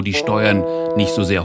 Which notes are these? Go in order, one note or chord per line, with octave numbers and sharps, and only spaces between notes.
D3
E3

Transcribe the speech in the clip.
die Steuern nicht so sehr